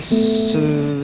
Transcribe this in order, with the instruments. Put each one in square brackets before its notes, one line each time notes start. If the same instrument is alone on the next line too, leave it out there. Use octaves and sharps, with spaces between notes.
[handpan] A3 B3